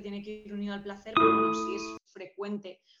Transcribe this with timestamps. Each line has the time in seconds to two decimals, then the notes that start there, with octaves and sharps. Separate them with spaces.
1.17 A3 E4 D#6